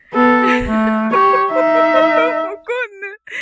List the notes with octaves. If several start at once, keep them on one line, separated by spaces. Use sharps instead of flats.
B3 A4
A3
G4 C#5
D#4 E5